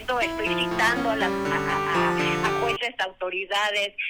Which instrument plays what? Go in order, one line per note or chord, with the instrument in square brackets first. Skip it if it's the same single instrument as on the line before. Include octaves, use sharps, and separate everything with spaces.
[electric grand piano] E4
F3
A2
C#4
G3
D3
G4
F3
D3
G4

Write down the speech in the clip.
esto estoy citando a las a, a jueces, a autoridades,